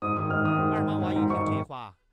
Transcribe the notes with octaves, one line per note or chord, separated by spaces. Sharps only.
G#2 D#6
D#3 D#6
G#2 F6
D#3 D#6
G#2
G#2
D#3
G#2
G#2
G#2 C#6
D#3